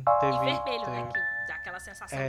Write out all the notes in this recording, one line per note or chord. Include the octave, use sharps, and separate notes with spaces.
D5 F5 G#5 C6 C#6 E6
A6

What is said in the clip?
E teve. vermelho, né? teve- Que dá aquela sensação É.